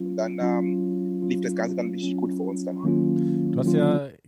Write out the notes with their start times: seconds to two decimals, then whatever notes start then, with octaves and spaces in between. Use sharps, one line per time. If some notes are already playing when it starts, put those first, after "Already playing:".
Already playing: F#3 C#4 F4
0.41 F#3 C#4 F4
1.22 F#3 C#4 F4
2.02 F#3 C#4 F4
2.84 D#3 F#3 A#3 C#4 F4
3.64 D#3 F#3 A#3 C#4 F4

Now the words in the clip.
und dann ähm, lief das Ganze dann richtig gut für uns dann. Du hast ja